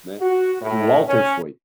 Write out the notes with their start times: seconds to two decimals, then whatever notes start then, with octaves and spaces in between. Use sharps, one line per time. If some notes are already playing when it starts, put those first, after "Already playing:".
0.21 F#4
0.61 A2
1.05 C#4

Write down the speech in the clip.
né? que o Walter foi.